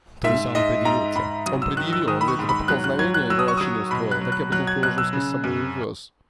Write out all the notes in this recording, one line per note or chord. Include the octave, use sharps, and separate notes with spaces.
G#2 E5
G#2 D#5
G#2 A#5
G#2 B5
F#3 D#6
E6
D#3 F#6
E6
D#3 D#6
B5
C#6
G#2
B5
F#3 F#6
F#6
F#3 G#6
F#6
F#3 E6
D#6
C#6
F#3 D#6
B2 B5
F#6
F#3
F#6
F#3 F#6
G#6
B2 F#6
E6
C#3
F#2